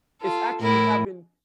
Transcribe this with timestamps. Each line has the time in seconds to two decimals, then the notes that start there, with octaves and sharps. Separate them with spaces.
0.21 F4 A4
0.60 A2 E4 A#4